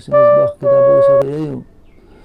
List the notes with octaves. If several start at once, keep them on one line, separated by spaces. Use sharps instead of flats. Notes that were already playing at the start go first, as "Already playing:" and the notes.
D5
C#5